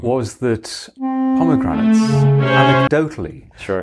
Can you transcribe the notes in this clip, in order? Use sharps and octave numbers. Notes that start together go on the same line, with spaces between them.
C4
A3
C#3
C3 C#4 C5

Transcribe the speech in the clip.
was that pomegranates, mm-hmm. anecdotally, sure.